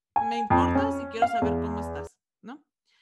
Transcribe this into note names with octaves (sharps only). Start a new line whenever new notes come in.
G#5
F2
C#4
F5
E2